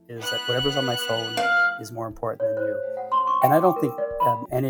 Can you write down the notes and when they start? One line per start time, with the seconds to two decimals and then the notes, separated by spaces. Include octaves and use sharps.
0.18 B3 F#6
1.37 F5
2.40 C#5
2.57 C5
2.97 F#5
3.12 C6
3.27 C#6
3.42 G5
3.54 D6
3.76 A#4
3.98 D5
4.20 B5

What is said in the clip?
is that whatever's on my phone is more important than you. And I don't think um, any